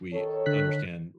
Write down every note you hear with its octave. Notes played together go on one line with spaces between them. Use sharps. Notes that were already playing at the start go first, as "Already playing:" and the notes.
D#3 A4 C#5
D3 F#6 B6